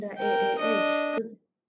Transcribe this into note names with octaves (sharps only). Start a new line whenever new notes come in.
A#4 G5
D4 D#5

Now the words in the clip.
that a a a because